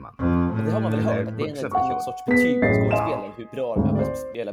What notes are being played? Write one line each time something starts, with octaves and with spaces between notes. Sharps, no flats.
F2
A2
F#5 C#6
B3 B6
A1 F#2 C#3 D#5 A6 C7
D#5 G#5 C6 E7
G#1 D2
C5 D5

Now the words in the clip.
man. Det har man väl Eller hört, att det är person. någon sorts betyg på en skådespelare, Ja. hur bra de är på att spela